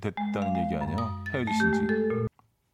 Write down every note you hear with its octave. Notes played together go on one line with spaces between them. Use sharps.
G#3
F5
G#3
F#2
D#6
A6
A3
G4
G#3
A4
A#2